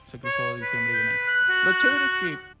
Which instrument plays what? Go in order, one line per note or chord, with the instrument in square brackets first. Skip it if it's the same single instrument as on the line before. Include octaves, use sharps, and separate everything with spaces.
[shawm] C#5
B4
[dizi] G6
F#6
[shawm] F#4